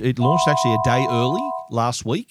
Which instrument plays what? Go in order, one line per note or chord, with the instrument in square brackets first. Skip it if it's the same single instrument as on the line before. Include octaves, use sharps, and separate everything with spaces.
[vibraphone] E5 F#5 B5 C6